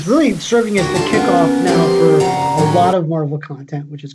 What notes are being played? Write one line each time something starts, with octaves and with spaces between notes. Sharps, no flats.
D2 A2 A#3 E4 F#4 G5
D3 D#3 G3 F4 F5 A5
A#3 B3 C#4 F4 A#4 B4
F3 G3 C4 G4 A#4 C5
A#2 C#3 F5 F#5 A#5
A2 C#3 F#3 A#3 F4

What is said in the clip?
it's really serving as the kickoff now for a lot of Marvel content, which is